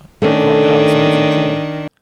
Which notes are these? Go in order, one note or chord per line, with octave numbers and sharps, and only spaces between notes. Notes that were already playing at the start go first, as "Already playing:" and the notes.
D#3 A3 C#4 D4